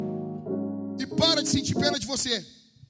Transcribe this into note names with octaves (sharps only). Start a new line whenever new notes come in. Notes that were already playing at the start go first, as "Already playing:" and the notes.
Already playing: G#2 D#3 F#3 A#3
G#2 F#3 C#4 F#4
C#3 G#3 D#4
B2 F#3 A#3 F4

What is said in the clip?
E para de sentir pena de você.